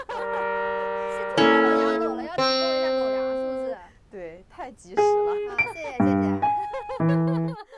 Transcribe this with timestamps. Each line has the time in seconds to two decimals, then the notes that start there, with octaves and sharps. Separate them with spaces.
0.15 G3 A#4
1.37 A#3 C#4 E4 A4
2.38 C4
4.97 G#4
5.59 D7
6.00 G2
6.42 G#5
7.00 E3